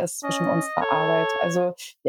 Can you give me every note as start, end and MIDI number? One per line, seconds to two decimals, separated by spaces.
0.24 0.65 61
0.24 0.78 75
0.82 1.48 69
0.82 1.64 73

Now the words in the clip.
ist zwischen unserer Arbeit. Also die